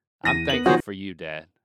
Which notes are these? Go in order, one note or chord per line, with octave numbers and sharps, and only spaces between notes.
E2 A#6 D#7
B3 F#7
D#3 F3 F#4 G#4 C5 C#5